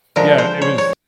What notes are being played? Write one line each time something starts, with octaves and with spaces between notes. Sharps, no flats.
D3 F3 G#3 A#4
C5
C#5
C#5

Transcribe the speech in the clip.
Yeah, it was.